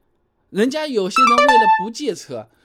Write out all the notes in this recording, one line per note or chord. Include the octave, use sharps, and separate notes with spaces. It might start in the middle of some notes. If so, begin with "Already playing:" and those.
E6
D6
D5
A5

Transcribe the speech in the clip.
人家有些人为了不借车。